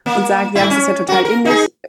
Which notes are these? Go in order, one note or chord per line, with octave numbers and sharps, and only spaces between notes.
A#3
G#2 E4
C#4
F#4 A#4
A#4
D#4 E4 G#4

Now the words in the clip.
und sagen, ja, das ist ja total ähnlich.